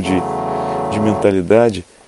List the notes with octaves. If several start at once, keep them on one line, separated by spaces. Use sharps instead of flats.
E2 C#3 F#3 A3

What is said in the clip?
de, de mentalidade